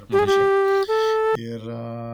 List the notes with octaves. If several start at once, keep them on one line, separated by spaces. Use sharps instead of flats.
G4
G#4
G4
A4